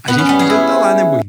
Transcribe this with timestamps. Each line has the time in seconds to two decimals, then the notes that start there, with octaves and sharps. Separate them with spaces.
0.08 B3
0.18 C#4
0.29 G3
0.39 G#4
0.50 E4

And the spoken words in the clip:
A gente podia estar lá, né, Boi?